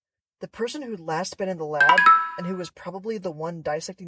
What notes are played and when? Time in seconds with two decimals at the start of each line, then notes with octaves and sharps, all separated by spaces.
1.81 G6
1.89 B5
1.98 G#6
2.06 E6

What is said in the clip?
The person who'd last been in the lab, and who was probably the one dissecting